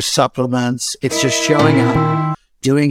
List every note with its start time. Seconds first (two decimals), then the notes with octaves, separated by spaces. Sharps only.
1.11 E4 A#4 D#5
1.59 A#2 C4 C#4
1.95 D#3 G5 C6 E6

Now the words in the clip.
supplements. It's just showing up, doing